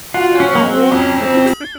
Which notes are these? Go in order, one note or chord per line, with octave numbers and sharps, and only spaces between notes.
F4 F#4
C#4
F#3 A#3
C4
F2 C#4
C4
C#3